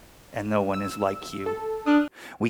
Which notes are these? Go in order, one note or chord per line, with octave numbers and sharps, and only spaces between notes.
E6
A4
D4 D#6 F6 F#6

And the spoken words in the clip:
and no one is like you. We